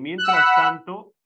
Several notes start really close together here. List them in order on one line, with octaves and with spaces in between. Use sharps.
F#6 E6 F#5 B5